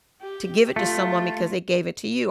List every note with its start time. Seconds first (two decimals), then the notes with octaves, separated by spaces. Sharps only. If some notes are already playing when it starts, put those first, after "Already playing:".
0.21 G4
0.76 A3 F4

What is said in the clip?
to give it to someone because they gave it to you?